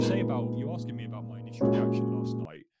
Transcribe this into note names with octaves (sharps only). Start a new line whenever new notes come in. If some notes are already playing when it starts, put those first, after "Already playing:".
Already playing: A#2 G#3 B3 D#4 A#4
A#2 G#3 C#4 F#4 C#5